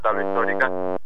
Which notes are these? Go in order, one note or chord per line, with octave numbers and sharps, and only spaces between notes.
G2
F#2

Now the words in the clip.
tabla histórica.